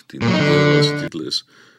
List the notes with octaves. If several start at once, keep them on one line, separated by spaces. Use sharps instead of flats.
A#2
F#3
D#4
D3